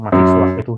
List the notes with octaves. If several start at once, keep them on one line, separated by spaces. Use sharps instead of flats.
F#2